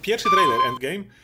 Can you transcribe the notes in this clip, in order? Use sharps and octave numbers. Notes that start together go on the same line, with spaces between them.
D6
C6
C6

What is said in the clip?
Pierwszy trailer Endgame